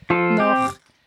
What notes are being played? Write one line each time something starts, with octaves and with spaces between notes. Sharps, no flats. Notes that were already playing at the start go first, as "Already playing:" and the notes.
F3 F4 A4
C4 G4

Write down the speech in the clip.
nach